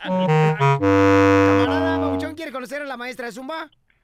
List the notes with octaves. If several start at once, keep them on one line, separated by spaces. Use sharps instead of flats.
F#3
D#3
C#3
G2
F#2